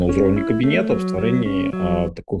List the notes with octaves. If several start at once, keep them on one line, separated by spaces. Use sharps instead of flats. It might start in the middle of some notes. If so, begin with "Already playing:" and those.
C#4
E4
A3
F#3
F#3
C#4
F#3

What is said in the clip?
на ўзроўні кабінета аб стварэнні такой